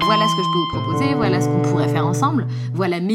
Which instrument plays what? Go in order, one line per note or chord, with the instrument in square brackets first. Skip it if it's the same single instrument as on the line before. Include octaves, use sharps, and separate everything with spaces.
[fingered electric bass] E3 [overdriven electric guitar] C6
[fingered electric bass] A2 C3
[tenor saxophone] D3
[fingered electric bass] B2 B3